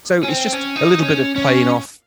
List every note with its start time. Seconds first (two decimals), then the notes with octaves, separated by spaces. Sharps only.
0.23 C#4
0.28 C4
0.53 C#4
0.76 D#4
1.00 C#4
1.36 C#4